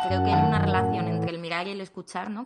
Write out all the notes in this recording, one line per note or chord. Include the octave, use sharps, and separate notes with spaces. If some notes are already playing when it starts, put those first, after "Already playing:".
Already playing: F#5 A5
F#2
D#3 F#5 A5
F#2
A2
E3